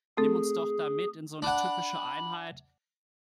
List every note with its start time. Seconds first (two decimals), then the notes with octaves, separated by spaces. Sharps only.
0.17 A3 C4 G#4 A4
1.42 D4 F#5 B5